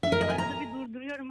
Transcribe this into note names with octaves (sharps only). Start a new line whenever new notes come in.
E5
A#4
D#5
G#5
A#5